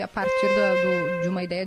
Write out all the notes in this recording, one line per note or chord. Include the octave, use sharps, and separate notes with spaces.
C5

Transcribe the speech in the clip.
a partir do, do, de uma ideia